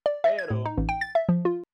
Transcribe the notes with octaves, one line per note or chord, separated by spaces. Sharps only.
D5
E5
G#6
A2
D#4
A1
G5
A6
E5
F3
F4